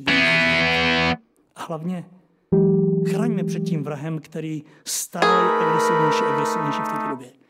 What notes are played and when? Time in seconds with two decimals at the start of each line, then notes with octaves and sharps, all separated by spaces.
0.08 E3 B3
2.52 E3 F#3 G#3 G4
5.22 A3 D#4 G#4 A#4 B4